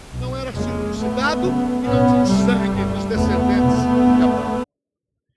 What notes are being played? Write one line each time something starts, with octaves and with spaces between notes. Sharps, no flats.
B1 B2
F1 F2 C#3 G#3 A#3
A1 A2 A3 B3
F#1 F#2 C#3
B1 A2 B3 C#4
C2 C3 G3 A3
G1 G2
F#1 E2 C3 A3 B3
F1 E2 B2
G1 G2